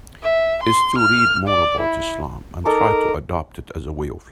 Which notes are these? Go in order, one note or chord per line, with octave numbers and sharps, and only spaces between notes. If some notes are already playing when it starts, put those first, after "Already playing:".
E5
C6
F6
D5
E4
D#4 A4 A#4 D6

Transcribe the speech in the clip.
is to read more about Islam and try to adopt it as a way of